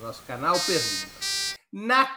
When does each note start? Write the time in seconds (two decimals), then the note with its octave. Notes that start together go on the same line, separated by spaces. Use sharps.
0.54 D#4
1.22 G4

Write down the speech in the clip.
nosso canal, pergunta: na